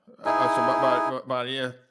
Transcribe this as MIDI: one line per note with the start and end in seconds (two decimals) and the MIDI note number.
0.26 1.09 63
0.26 1.09 64
0.26 1.09 68
0.26 1.09 80